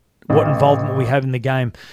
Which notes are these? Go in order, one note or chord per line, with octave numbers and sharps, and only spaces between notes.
A1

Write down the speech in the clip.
what involvement we have in the game